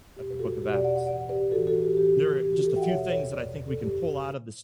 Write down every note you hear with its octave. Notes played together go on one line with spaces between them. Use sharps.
E2 B2 G4
B4
F#4 A4
E2 B2 G4 B4
B4 D5
D5 F#5
D5 F#5
A2 E3 D5 F#5
G4 B4
A2 E3 F#4 A4
F#4 A4
G4
A2 E3 G4
A2 E3 G4
F#4
G4
F#4 A4
E5 G5
F#5
E2 B2 C#5 E5
A4 C#5
B4
C#5
E2 B2 B4 D5
B4
A4
F#2 D3 G4 B4